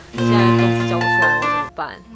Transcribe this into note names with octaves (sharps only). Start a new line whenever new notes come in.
A#2 C5
F4
F4
F4
A5
C5
D4